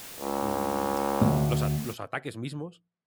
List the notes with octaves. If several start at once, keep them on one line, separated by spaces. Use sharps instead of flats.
C#2
D2 G#2